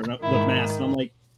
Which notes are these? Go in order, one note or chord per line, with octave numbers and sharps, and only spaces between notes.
G#2 D#3 E4